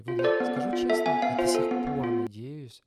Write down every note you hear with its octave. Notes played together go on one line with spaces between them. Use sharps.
F4
C5
A4 D5
B3
B3
F4
A4 E5
B3 G#5
B3 F5
F4 C5
A4
B3
B3
F4